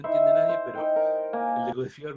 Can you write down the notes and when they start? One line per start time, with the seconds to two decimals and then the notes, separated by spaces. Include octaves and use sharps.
0.04 D#4 E4 C5 E5
0.49 C5
0.75 D#4 G5
0.96 A#4
1.33 A#3 G#5